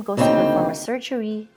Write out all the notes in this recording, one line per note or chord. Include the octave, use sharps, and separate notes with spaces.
D2 C#3 A#3 C4 D#4 G5